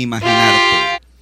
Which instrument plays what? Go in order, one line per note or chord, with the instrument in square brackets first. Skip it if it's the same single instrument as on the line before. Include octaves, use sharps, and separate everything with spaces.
[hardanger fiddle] F4 G4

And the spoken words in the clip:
imaginarte.